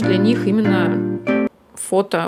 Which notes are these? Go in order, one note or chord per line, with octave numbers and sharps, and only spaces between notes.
A#2 G3 D4 F4
A#2 G3 D4 F4
A3 C4 G4 D5